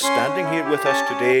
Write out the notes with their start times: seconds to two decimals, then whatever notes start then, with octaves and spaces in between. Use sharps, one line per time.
0.03 C#4 C6
0.24 C#4
0.44 E4
0.65 G4
0.85 C#4 A5
1.05 C#4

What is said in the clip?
standing here with us today